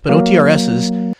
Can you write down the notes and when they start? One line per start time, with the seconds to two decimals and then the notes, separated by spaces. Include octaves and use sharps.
0.09 F#3 A#3